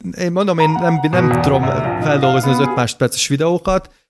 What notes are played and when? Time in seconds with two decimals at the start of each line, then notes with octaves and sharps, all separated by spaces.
0.60 A#5
0.76 F#5
1.13 B2
1.31 E2
1.43 F#5
1.63 C3
1.84 A#1
2.02 D#4
2.23 F5
2.43 B3
2.64 G#4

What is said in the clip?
Én mondom, én nem, nem tudom feldolgozni az 5 másodperces videókat,